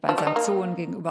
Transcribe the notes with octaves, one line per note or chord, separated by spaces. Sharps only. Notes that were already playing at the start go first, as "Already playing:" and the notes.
F3
G3
D#4
A#3